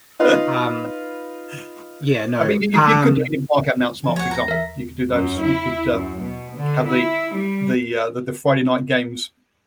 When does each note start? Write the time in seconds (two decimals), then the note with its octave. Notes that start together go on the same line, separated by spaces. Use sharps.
0.19 D#4 F4 B4
4.04 F3 A#4 G#5
4.16 C#5 F#5
4.31 A#5
4.48 E3 A#4 E5
5.12 F#2
5.43 E4
5.90 F#2
6.20 B2
6.56 D3
6.88 E4
7.34 G3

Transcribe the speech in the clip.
Um, yeah, no. I mean, you, you um, could do Park at Mount Smart, for example. You could do those. You could uh, have the the, uh, the, the Friday night games